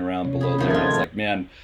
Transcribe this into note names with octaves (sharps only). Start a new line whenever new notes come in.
C3 C#4
G#4 B5
D#3 F3 A3
C4 F4 A5 G#6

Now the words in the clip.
around below there, and it's like, man,